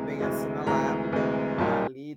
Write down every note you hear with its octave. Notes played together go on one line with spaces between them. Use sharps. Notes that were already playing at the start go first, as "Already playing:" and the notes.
Already playing: D2 C3 E3 G#3 A#5
D2 C3 E3 G#3
D2 C3 E3 G#3 A#5
D2 C3 E3 G#3
B1 A#2 G3 A#3 D#4 A5